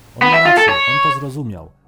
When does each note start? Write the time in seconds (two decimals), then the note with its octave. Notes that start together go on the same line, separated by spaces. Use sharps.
0.22 B3
0.34 E5
0.45 F4
0.57 A4
0.69 C#5